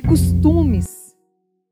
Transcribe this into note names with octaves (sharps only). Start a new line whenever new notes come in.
B1 F2 C3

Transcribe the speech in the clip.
Costumes,